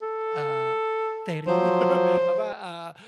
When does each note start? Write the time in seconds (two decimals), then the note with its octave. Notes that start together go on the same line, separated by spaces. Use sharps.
0.02 A4
1.47 F3 F#3 C5